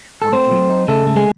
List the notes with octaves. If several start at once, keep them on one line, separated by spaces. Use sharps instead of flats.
A4
A3 C4 C5
F#3
D#4
C#3 A3 A4
A3
G#3 G#4